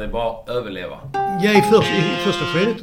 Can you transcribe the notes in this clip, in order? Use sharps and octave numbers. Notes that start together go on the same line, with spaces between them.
G4
G#4 G#5
F3
C5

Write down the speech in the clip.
det bara att överleva? Ja, i, först, i första skedet